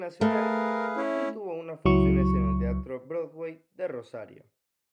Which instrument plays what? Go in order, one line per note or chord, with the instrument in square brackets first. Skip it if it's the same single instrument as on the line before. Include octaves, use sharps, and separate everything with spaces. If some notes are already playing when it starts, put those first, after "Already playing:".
[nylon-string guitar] A3 [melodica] G#4 B4 F5 [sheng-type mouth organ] A#4
[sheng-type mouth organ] C#4 E4
[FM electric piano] C#2 F#3 E4 C#6